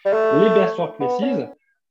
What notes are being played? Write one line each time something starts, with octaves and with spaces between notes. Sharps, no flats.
G3
A3
B3
C#4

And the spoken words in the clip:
les best workplaces